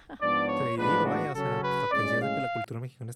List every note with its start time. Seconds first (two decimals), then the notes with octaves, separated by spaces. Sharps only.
0.20 G#2 F3 B3 D4 D5
0.48 C#5
0.77 A2 F3 G#3 B3 D4 B4
1.05 F#4
1.34 C#3 F#3 C#4 A4
1.63 B4
1.91 A2 G#3 C#4 D5
2.21 F5